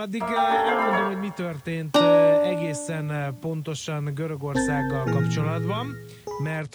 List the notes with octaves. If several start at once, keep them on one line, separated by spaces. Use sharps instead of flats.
A#3 E5
E5 G5 A#5
G3 C#4 D4 A4
A#3 C4 C5 F5
A4 E5 F5 B5
A#3 C#5 E5
D4 A#5
G1 C4 A#4 A5 G6 A6
A#2 E3 G#4 F6 A#6
G#4 B5